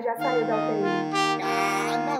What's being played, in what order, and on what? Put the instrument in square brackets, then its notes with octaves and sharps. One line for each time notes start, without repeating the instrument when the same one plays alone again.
[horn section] D#3 A#3 F4 F5
D#5
F4
G4
D#3 A#3 F4 G4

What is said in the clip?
já saiu da UTI. Cara, não,